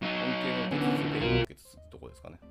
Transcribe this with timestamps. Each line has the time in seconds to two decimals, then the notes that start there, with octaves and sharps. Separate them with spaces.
0.02 F#3 D#4
0.71 D3 E3 B3 C#4
1.21 B1 B2 F4 A#4